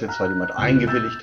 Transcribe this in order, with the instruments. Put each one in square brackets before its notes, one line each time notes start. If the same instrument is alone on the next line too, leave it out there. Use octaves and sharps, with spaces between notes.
[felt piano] A#5 F6 [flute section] F#6
[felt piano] E1 C#2
E6 G6 A6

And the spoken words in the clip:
jetzt, weil jemand eingewilligt